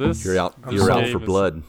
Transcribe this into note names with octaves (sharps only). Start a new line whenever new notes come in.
E2 B2 A3
G#2 F#3 A3